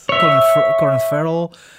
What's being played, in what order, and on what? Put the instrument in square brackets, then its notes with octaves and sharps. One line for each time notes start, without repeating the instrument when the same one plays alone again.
[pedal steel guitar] C#5 E5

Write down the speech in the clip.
Colin, Fer- Colin Farrell.